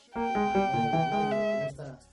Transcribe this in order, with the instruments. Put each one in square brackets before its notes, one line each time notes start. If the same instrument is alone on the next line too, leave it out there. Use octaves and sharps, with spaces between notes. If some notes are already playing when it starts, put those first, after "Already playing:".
[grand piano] A#3 [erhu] G5
[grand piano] G#3
G3
A#2
E3
G#3
[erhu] E5